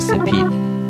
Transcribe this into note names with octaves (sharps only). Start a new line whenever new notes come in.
A4
G3
F4
G3
F#4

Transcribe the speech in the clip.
سپید.